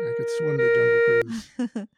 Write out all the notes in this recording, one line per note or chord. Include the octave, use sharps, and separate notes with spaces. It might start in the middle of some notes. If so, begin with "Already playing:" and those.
Already playing: A#4
A#4